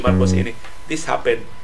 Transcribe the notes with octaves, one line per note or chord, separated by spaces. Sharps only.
F#2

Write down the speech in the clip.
Marcos ini, this happened